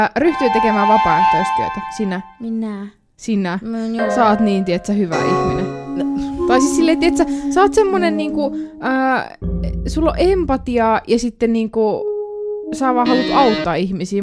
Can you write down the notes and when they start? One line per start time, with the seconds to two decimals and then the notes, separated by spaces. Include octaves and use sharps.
0.24 G5 A5 C6
3.99 C5 D#5 F5
5.12 C#3 B3 F#4 B4
5.84 C#4
6.37 F4
6.59 C#4
7.90 G#3
8.29 D#4
9.42 A1 E2 F3
11.98 G#4
12.66 D#4
13.06 D#3 F#3 D#4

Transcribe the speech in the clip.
ryhtyy tekemään vapaaehtoistyötä. Sinä, Minä. sinä. Mä, joo. Sä oot niin, tietsä, hyvä ihminen. No. Tai siis silleen, tietsä, sä oot semmonen niinku, öö, sulla on empatiaa ja sitten niinku, sä vaan haluat auttaa ihmisiä.